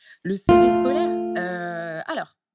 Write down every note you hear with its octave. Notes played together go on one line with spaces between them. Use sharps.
A3 F4